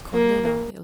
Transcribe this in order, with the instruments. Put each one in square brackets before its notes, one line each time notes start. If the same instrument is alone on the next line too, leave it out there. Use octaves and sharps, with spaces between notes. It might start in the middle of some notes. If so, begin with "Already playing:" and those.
[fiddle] A#3